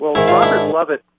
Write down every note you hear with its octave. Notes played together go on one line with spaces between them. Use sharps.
G#2 D#3 E4
F4
D4 E4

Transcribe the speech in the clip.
Well, Robert Lovett